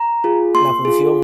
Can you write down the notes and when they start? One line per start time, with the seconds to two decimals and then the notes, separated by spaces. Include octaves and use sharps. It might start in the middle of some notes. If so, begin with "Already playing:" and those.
Already playing: A#5
0.24 F4 G#4
0.54 A#3 C6
0.85 F4 G#4